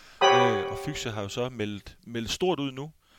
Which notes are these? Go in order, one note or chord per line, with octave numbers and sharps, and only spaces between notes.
G4 C#5 F#5 G5 B5 D#6